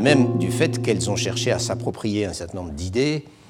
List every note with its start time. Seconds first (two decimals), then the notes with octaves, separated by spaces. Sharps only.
0.07 A#2 B3 C4 F4 F#4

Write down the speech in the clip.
même du fait qu'elles ont cherché à s'approprier un certain nombre d'idées,